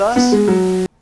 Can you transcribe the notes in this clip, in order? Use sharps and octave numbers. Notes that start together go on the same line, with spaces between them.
B3
G#3
F#3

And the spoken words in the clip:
us